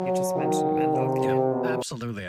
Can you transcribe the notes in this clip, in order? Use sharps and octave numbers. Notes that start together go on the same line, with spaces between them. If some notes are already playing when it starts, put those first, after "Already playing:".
Already playing: F#3
D#3
C3
B2